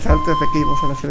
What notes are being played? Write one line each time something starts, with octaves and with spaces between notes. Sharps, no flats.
C6